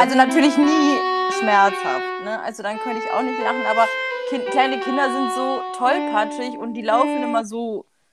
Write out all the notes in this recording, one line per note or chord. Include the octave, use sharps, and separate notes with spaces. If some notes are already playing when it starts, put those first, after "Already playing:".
Already playing: C4
E4
F#4
G4
F#4
A4
C5
B4
G4
F#4
D4
D4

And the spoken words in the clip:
also natürlich nie schmerzhaft, ne? Also dann könnte ich auch nicht lachen, aber kind, kleine Kinder sind so tollpatschig und die laufen immer so